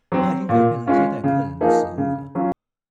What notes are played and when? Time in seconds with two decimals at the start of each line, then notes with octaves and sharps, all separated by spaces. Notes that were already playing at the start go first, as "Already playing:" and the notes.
0.12 F#3 C4
0.49 A#2
0.86 G#3 C#4 F4
1.24 C#3
1.61 F3 A#3 D#4 G#4
1.98 C#3
2.35 F#3 C#4 F4